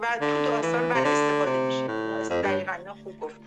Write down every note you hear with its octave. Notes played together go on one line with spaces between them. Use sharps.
D3
E3
C3
D3
C3
A2
F2
G2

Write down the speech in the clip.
و تو داستان بله استفاده میشه. اینا دقیقا اینا خوب گفت.